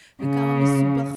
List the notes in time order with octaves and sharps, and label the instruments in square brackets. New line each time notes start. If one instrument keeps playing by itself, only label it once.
[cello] C#3